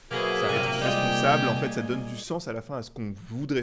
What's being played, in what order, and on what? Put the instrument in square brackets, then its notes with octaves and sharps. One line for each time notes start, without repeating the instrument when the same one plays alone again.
[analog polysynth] B2 G#4 [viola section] F#3 C5 E5 [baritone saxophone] A#3
[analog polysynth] C3 [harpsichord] G#5
[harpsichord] G3 G#3 F4 [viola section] A#3 G#5 [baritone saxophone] G4